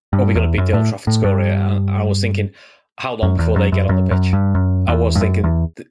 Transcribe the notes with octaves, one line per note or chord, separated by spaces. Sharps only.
G2
E2
F#2
A2
A2
G2
F#2
E2
F#2
F#2
F#2
F#2
G2
F#2
E2
G2
F#2
E2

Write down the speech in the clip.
are we going to beat the Old Trafford score here? And I was thinking, how long before they get on the pitch? I was thinking,